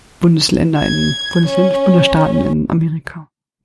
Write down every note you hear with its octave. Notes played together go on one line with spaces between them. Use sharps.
G#6
C#4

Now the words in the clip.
Bundesländer in Bundesländer, Bundesstaaten in Amerika.